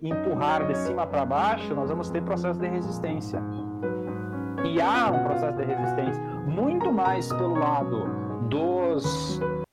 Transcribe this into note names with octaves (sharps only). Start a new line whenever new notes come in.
F#2 D#4 D#5
F#3
C#5
F#2 D#5
C#4 C#5
F#2 B4
F#2
G#3
G#3
F2
F2
F3
G#3
A#2
G#2
G#2
G#2
F#3 B4
G#2
C#4
B3 C#4 C#5
C#4 C#5
B3
F4 F5
B2
F#4 F#5
B2 F4 F5
B2
F#5
G#5
B2 F#4 F#5
D#3 G#4 G#5
F2
G#3
C#4 A#4 A#5
B2 A#4 A#5
B2 D#5 D#6
C#4 C#5 C#6
F#3
G#2
G#3
C#4
C#4
D#2 B4 B5
F#3
B4 B5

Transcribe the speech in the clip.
empurrar de cima para baixo, nós vamos ter processo de resistência. E há um processo de resistência muito mais pelo lado dos